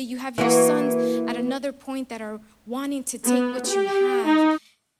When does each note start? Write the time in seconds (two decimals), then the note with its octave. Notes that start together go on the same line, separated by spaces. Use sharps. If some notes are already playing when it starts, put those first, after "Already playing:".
0.38 E3 A#3 F#4
3.25 B3
3.68 G4
4.26 D#4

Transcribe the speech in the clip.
You have your sons at another point that are wanting to take what you have.